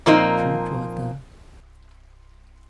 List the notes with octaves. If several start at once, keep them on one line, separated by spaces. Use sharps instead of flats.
A#2 F3 A#3 C4 D#4